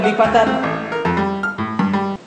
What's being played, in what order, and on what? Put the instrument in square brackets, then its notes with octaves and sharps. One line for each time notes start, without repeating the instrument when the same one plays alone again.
[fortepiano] F#5
D2
C4
A1
A#4
F2
G3
F6
A2
G2
G3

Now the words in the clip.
lipatan.